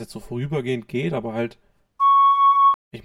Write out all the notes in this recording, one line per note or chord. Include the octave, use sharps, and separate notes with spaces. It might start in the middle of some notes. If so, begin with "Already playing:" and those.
C#6